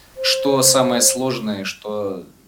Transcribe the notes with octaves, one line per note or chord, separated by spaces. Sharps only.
C5